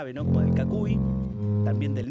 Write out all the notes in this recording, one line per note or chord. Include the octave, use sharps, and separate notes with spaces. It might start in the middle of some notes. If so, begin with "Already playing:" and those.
F1
C2
G#2